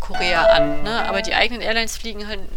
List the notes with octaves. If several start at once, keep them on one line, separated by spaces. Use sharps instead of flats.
A3 F#5
E5
D3
A3